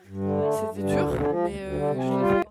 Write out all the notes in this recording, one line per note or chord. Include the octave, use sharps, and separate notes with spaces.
G2
D3
A3
G2
G2
D3
D2
D3
F3
D2
D2
D3
C3
G3
F4